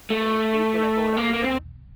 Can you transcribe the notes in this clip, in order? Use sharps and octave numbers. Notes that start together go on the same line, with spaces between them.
A3
A#3
A#3
C4